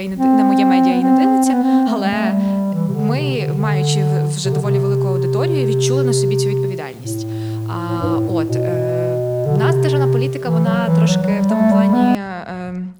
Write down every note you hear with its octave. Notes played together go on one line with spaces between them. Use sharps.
C4
B3
C4
C4
B3
C4
A3
G3
A3
G3
E3
C3
D3
C3
D3
D3
C3
D3
C3
A2
A2
G2
A2
A2
B2
D3
C3
E3
F#3
E3
F#3
F#3
G3
A3
G3
B3